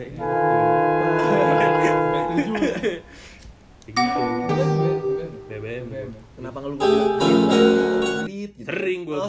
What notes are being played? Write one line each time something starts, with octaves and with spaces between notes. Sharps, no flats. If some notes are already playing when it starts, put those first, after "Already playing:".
D#3 F4 A4 B4 F5 G#5
B3 F#5 D6 A#6
D4 B4
D#3 G4
A3 G4 G#4
A#1 A3 C#4 F4 B5
D2 D3 C#4 A#4 F#5
C#5 F#5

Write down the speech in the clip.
Oh, Ini iya. orang lagi ngapa? kan? sampai tujuh. ya. Kayak gitu. itu kan BBM BBM ya? BBM. BBM ya? kenapa nggak lu nggak bilang greet eh di home lu greet gitu Sering gua, oh,